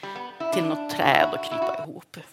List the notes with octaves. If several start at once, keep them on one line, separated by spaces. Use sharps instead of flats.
G3
B3
E4
D4
F#4
E4
F#4
E4
F#4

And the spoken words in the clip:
till något träd och krypa ihop.